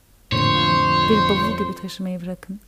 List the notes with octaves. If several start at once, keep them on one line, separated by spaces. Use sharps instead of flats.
F2 A2 D3 A#3 C5 C#5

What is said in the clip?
bir bavul gibi taşımayı bırakın.